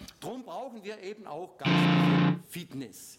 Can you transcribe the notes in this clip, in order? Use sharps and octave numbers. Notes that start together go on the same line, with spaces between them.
D3 F3